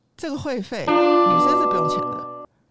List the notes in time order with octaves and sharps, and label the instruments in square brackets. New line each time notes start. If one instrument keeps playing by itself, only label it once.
[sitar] D4 [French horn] F4
[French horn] B2